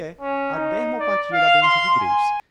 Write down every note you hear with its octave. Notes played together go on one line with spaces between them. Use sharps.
C#4
D#4
D5
F5
C6
G#5